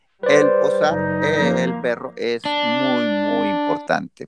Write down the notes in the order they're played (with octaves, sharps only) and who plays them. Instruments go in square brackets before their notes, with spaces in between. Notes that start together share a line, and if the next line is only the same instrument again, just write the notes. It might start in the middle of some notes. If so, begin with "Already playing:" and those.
[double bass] G3 [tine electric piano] B4 D5 [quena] C5
[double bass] F#1 [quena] D#4
[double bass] F3 A#3
[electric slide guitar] D4